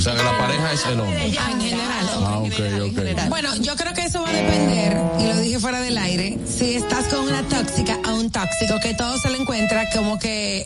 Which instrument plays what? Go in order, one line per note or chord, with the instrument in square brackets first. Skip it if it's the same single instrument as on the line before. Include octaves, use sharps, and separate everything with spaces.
[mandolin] D#4 B4 C#5 B5
[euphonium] G#2 [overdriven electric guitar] F3
[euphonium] E3
[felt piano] G#1 D3 [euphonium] A#2
[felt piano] F2 A2
[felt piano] E4 [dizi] G#4 [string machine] F#5 A5 G#6
[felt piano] E3 D6 B6 [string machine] C#4 E4 C#5
[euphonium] F#4 [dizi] G#5 [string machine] A#5
[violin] E5
D6
E5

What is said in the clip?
sea, que la pareja es el hombre. Ah, en general. Ah, ok, ok. Bueno, yo creo que eso va a depender, y lo dije fuera del aire, si estás con una tóxica o un tóxico, que todo se le encuentra como que